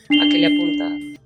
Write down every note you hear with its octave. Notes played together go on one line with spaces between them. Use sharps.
D4 C7 F7 G7